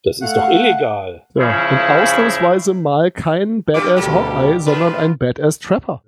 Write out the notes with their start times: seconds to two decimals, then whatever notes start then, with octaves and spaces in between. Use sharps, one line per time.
0.22 A3 F5 F#5 F#6
1.39 C#3 F3 E4
3.74 G2 G3 F4 D6
3.96 D2 B2 G3 A#3 G4 A4
4.30 G4
4.66 B2 D4 F4 B4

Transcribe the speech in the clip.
Das ist doch illegal. Ja, und ausnahmsweise mal kein Badass Hawkeye, sondern ein Badass Trapper.